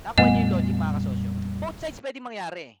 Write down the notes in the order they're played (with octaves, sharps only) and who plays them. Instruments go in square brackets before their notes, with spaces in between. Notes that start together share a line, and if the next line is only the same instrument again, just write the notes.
[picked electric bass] F2 A#2 G3 [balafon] A3 B3 D#5